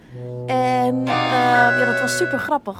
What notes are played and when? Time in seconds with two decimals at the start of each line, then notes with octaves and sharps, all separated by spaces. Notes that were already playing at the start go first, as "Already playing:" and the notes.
0.10 B2
1.07 C3 D#4 D5 F5 F#5
1.53 C#5 E5 F#6 G#6 B6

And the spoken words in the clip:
En uh, ja, dat was super grappig.